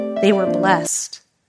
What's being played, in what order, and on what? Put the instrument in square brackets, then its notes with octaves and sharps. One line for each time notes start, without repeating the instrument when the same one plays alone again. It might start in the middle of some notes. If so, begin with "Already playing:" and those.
Already playing: [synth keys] A3 C4 G4 [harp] D5
[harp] E5
D5
[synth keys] E3 A#3 D4 F4 C5